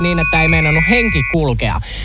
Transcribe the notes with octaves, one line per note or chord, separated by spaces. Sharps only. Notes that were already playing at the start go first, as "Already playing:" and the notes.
Already playing: C#6 F#6
D#7
D7
C#7
C7
B6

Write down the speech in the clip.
niin, että ei meinannut henki kulkea.